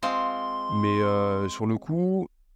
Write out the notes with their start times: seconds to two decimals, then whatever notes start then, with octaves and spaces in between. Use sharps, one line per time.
0.03 G#3 C4 F4 C6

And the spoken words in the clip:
Mais sur le coup,